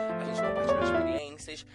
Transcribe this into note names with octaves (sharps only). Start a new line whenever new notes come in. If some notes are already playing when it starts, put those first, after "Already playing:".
Already playing: A3 E5
F3
A3
E5
G3 D5
E2 D5
C#5
E2 F4
E4